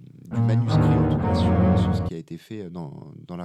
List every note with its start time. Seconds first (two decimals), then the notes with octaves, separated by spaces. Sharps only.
0.31 A#2
0.67 D#2 A2 D3 D#3 B3
1.19 A1 F2 G#2 D3 F#3 A#3